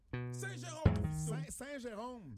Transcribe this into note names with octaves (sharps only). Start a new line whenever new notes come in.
B2
E2 G#2 E3 F#3
D#3